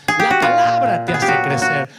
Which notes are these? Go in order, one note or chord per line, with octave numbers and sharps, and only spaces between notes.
G#4
G4
F#4
A#2 F4
A#2
A#2
B3
G#4
G4
F#3 F#4
A#3
F#4